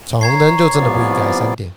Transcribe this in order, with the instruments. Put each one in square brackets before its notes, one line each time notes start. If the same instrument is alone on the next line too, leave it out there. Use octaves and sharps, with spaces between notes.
[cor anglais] C#5 [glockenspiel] A#5 G#6 C7
[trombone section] C2 F3 B3 [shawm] D5